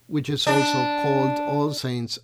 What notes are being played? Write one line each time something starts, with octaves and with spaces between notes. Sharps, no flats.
D4